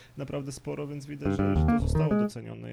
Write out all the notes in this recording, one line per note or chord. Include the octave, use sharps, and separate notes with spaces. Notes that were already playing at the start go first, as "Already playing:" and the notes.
G2
G2
D#2
A#3
D1
D#3
G#3